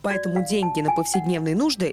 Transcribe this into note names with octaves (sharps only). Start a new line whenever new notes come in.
F#4 D5
F5
F#4
A5
F4 G#5
F#5